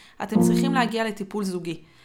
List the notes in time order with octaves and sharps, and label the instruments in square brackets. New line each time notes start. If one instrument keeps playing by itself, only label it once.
[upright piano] F3 A#3 F4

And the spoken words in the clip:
אתם צריכים להגיע לטיפול זוגי.